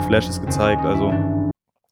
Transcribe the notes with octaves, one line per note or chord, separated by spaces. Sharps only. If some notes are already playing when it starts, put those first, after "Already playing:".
Already playing: F#1 F2 C#3 F3 D4
D#2 C#3 F3 C4
C#4
D#4
E4
G#1 G2 E3 D4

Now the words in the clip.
Flashes gezeigt. Also